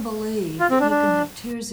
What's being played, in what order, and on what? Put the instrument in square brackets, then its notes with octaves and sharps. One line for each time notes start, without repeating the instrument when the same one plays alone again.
[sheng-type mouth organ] F4
C4
D4
D4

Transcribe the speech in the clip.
believe that you can have tears